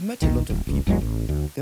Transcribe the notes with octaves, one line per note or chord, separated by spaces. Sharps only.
A#1 D#2 D#3
D1
D1 C#2
G1 E2 F#3 G#3
A1
D2